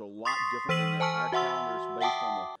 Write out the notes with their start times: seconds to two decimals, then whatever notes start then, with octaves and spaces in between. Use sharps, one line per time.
0.25 C6 C#6 D#6 A6 B6 C7
0.69 E3 C5 E6 B6 D#7 F#7
1.00 C5 G#5 A5 C#6 F6
1.32 F#4 E5 F#5 C6 E6
2.01 E5 F#5 G5 A5 D6 D#6